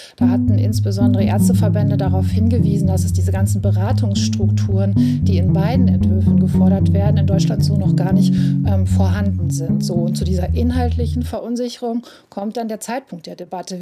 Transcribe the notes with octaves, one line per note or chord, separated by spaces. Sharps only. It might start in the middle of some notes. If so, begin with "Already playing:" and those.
G#2 B3
G#2
G#2
G#2 B3
G#3
G#2
F#3
G#2
E3
C#3
F#2
F#2
C#3 E3
F#2
F#2
G#2
G#2
G#2
G#2 A3
G#2
G#2
D3 B3
F#2
D3 E3
F#2 F#3
F#2 G#3
D3 F#3
F#2 F#3
F#2 E3
F#2 D3
C#3 E3
F#2 D3
C#3 E3
C#3 F#3
C#3
F#2
F#2
F#2
C#3
D3 G#3
D3 A3
E2
E2
E2
D3